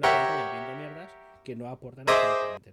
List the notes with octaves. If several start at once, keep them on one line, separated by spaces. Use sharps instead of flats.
G4 A#4 C#5 E5 F#5
G#4 C5 D#5 E5 D6 D#6